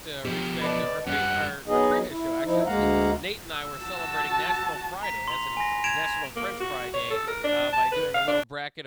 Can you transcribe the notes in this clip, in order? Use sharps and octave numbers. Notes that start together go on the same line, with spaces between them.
B2 F3 G4
B4 D5 D#5 A5
F#2 G3 C#4 F#5
F#3 B3 D#4 G#4 D#5
E4
F3 D#4 E4
D2 G#3 A#3 F5 F#5 A#5
E6
F#4 A5
A#5 B6
C6 F7
G#5 B5 A#6
G#6 D7 E7 F7
A#3
F#4
C#5
A4
A#4
D4
A5
B4
F5
D4